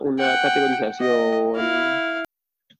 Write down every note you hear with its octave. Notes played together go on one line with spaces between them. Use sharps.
F#5 G5
D#5
E4 F5